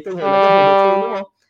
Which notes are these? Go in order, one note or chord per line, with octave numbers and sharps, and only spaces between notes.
G3